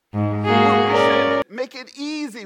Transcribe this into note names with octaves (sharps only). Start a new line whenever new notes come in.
G#2
A#3 F#4 G#4
C#4 A#4 D5